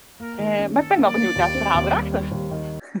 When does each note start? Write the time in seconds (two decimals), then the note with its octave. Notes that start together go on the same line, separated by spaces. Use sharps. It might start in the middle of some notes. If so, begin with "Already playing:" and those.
0.20 A#3 A#4
0.39 D#3
0.59 C#4
0.77 C#4 A4
0.97 A#3
1.06 D5
1.16 A#3
1.36 D#2
1.55 C4
1.74 D#2
1.93 G3
2.12 G3
2.31 D#2
2.51 D#3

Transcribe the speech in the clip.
Eh, maar ik ben wel benieuwd naar het verhaal erachter.